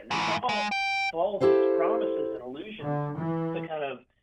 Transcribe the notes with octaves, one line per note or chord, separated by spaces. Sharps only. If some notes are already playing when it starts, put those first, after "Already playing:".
G#2 E3
G#3
G5
E4 G4 A4 C5 F5
D3
E3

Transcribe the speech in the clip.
And it's all false promises and illusions to kind of